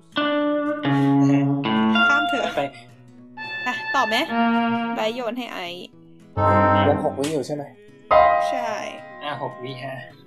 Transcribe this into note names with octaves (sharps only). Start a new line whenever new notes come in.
D4
C#3
A2
F5
A5
A#3
G2 C4 D#4 A4
D#5 F5 G5 B5 C6 D#6